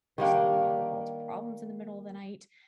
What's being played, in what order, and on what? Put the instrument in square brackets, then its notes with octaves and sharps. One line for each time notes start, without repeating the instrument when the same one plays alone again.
[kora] D#3 G3 A#3 D4